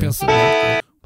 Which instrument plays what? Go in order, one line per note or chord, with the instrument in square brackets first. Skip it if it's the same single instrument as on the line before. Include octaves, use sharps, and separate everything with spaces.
[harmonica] G4
[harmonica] B3 E4 [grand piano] A4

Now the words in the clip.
pensa, né? Ele,